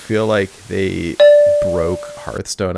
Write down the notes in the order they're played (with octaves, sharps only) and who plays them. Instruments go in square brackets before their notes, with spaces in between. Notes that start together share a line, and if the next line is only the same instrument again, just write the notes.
[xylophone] D5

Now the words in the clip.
feel like they broke Hearthstone.